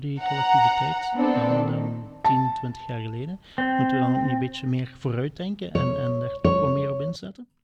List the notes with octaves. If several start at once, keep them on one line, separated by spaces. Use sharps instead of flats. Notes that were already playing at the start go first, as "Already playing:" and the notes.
F#5 A#5
B3 C4 D4 A4
D#3
A5
C4
C#5
C#5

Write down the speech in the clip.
die collectiviteit dan, dan 10, 20 jaar geleden. Moeten we dan ook niet een beetje meer vooruitdenken en, en daar toch wat meer op inzetten?